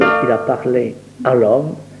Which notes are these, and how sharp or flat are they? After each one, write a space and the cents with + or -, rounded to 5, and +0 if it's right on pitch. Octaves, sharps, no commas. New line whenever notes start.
A3 +40 D5 +40 F5 +0